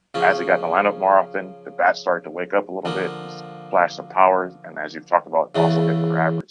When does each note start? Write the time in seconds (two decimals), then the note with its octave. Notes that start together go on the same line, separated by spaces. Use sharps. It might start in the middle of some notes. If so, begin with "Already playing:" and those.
0.14 C#3 F3 C#4
2.85 D3 F3 A#3
5.55 E2 C#3 E3 A3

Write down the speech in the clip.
As he got in the lineup more often, the bat started to wake up a little bit. He's flashed some powers, and as you've talked about, also hit for average.